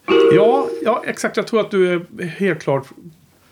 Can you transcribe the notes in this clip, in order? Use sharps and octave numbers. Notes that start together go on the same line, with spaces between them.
E4 F#4 G4 A#4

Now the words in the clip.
Ja, ja, exakt. Jag tror att du är helt klart